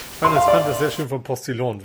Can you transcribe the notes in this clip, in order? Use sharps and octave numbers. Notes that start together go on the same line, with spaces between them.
C6
F5
D5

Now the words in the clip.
ich fand das, fand das sehr schön vom Postillon.